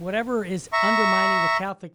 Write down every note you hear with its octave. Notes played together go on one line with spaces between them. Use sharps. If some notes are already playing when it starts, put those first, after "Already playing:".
E5 A#5 C#6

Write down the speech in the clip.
whatever is undermining the Catholic